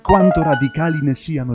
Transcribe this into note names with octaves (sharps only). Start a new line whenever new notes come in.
A#5
D#5
F5
G#5
F#6